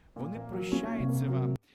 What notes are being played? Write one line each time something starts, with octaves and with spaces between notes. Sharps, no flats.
A#2
A#3
F#3
A#3 C#4
A#2
C3
A#3
F#3